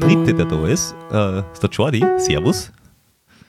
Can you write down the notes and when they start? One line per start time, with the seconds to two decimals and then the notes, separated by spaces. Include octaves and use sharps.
0.02 E3
2.01 F#4